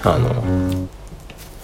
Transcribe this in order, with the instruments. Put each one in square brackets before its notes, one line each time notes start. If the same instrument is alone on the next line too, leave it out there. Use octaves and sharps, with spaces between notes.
[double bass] B2
F#2